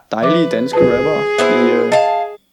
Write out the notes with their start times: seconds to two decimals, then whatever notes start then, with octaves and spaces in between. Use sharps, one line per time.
0.22 F3 B4 E5 D6
0.73 F4 G#4 B4 A5
1.38 B3 E4 C5 E5
1.92 D#5 F5 A5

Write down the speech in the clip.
dejlige danske rappere i, øh,